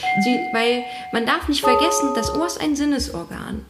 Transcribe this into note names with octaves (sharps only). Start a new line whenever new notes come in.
F#5 C7
G#4 C#5 A5 D#6